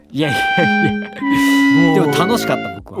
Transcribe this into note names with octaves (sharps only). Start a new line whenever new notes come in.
G5
G#3
C#4 B5
A1 F#5
F5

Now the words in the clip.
いやいやいや。もう。でも楽しかった僕は。